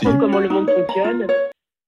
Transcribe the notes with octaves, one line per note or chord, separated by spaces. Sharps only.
C#4
F#4
D#4
C#5
A#5
F4
C#5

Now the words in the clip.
comprendre comment le monde fonctionne.